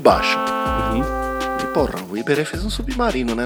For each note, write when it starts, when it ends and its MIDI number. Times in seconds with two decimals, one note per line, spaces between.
0.14 0.93 57
0.14 1.97 60
1.00 1.89 67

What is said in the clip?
baixa. Uhum. E, porra, o Iberê fez um submarino, né?